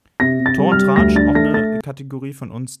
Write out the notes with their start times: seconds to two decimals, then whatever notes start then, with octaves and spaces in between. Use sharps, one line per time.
0.20 C3 A#6
0.40 C3
0.46 A6
0.58 G3
0.72 F6
0.77 G3
0.96 D2 A#6
1.15 D4 A6
1.35 A3 A#6
1.54 A3 A6